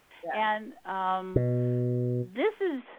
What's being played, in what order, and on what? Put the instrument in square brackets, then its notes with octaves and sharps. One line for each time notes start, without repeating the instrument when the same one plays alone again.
[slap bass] B2